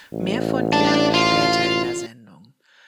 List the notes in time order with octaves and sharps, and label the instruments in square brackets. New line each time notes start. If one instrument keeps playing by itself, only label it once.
[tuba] A1
[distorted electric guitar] D4 A5
F4